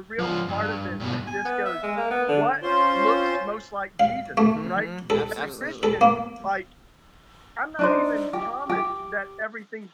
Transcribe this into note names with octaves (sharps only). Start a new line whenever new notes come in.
C#2 F3
G2
G2 B2
G#5
B3
E5
G#3
A#3
B3
D3
C4 C#4 F4 C5 C6
F5
A3
A4
A4
A#3
D4 D#4 C5
G4
G4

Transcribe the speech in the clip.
real part of this that just goes, what looks most like Jesus, mm-hmm, right? Absolutely. As a Christian, like I'm not even promised that everything's